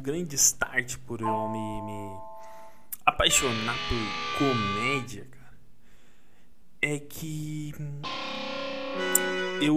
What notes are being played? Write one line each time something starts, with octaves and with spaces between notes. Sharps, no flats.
E5 A5 C6
G#4 D5
C#4 C5
F#3 B4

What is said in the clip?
grande start por eu me, me apaixonar por comédia, cara, é que eu